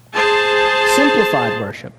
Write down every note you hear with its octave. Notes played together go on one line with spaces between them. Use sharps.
G#4 C5 A5